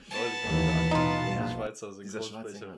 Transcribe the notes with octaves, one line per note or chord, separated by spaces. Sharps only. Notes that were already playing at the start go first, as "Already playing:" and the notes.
B3 A5
D#2 E3
B2 D#4 F4
A#1